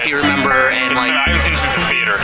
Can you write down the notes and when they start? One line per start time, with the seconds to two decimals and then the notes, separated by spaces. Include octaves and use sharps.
0.23 G2 B6 C#7 D#7
0.51 C4 F6 A6
0.81 C#6
1.11 E7 F#7
1.27 D2
1.77 F3 F7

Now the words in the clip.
If you remember, and It's like been, I haven't seen it since the theater.